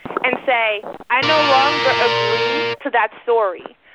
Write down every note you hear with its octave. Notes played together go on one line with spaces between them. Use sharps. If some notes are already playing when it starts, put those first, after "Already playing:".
A#4 D5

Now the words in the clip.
and say, I no longer agree to that story?